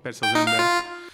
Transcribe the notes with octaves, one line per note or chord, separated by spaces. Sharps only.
G5
D#4
F5
F4